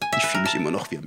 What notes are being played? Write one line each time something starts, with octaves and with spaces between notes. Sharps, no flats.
G#5
E5
B4
A#4
A5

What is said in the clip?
ich fühle mich immer noch wie am